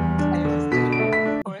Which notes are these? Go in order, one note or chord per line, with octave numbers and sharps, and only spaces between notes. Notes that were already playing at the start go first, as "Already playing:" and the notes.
Already playing: E2 G3
D4
D3
B2 B6
D7
A3
B6
D4